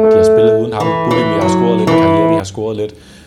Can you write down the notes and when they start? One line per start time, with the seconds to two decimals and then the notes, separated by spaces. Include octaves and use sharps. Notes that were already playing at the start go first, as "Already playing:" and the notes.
Already playing: A3
0.80 E3
1.11 E3
1.41 F#3
1.87 E3